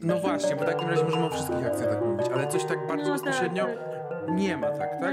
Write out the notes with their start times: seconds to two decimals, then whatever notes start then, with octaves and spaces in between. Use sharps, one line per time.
0.09 D5
0.26 D4
0.44 F#3 D5
0.56 D#3
0.62 B4
0.67 D3
0.79 D3 B5
0.96 A#4
1.13 D3 B5
1.32 F2 G#5
1.49 F2 F4
1.61 F#2
1.66 D5
1.72 G#2
1.84 G#2 D5
2.01 A#2 F4
2.19 B2 D5
2.30 B2
2.36 B5
2.42 D3
2.53 D#3 F#4
2.70 F#4
2.89 F5
3.06 F#4
3.23 D#3 B5
3.37 B2
3.42 D3 F#4
3.52 D#3
3.58 F3 D#5
3.76 D#3 B4
3.93 D#3 B4
4.03 D3
4.11 F3 B4
4.20 G#2
4.28 F#2 D#4
4.46 F#2 D#4
4.59 B2
4.63 D3 D5
4.80 D#3 F#5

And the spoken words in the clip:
No właśnie, bo w takim razie możemy o wszystkich akcjach tak mówić, ale coś tak bardziej no, bezpośrednio Tak, tak. nie ma tak, tak?